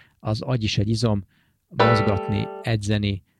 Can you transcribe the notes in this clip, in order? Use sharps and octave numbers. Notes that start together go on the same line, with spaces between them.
G3 A3 A4 B4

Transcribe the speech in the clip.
Az agy is egy izom, mozgatni, edzeni,